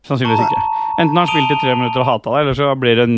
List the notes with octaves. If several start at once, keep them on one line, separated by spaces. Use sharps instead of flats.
A5 A#5 C#6
A5 D#6 D7 D#7 F7 G7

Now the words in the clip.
Sannsynligvis ikke. Enten har han spilt i tre minutter og hata deg, eller så blir det en